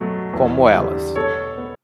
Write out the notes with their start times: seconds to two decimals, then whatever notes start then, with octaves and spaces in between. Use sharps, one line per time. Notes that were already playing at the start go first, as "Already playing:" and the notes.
Already playing: B2 F#3 A3
0.33 E2
0.75 D3 G3
1.16 B2 A4 C#5
1.58 B3